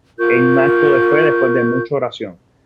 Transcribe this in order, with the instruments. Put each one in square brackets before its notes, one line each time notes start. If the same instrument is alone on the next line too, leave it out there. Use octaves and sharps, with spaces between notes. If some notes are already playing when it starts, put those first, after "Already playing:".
[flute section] F4 A#4 C#6 G6